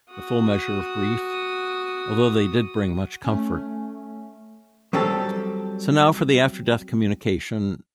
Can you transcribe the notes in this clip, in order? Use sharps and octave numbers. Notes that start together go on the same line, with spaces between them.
F#4 D#6
A3 C#4
F#3 G3 C4 G4 A4